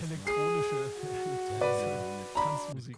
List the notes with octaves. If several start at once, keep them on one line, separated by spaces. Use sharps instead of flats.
G#4 C7
F#4
B4 D5
D4 A#5 B5